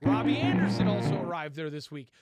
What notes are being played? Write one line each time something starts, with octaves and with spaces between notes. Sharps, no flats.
A#2 C#4
D4
A#2 C#4
F#3
G3
A#2 F#3
D3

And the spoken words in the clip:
Robbie Anderson also arrived there this week.